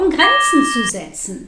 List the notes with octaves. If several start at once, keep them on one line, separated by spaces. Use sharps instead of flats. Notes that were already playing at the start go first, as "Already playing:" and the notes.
D6 G#6 A#6 G7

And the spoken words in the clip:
äh, um Grenzen zu setzen.